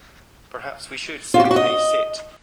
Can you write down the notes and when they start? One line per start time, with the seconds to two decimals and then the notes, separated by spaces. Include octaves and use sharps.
1.34 F4
1.40 F#4
1.45 G4
1.51 F#4
1.56 D#5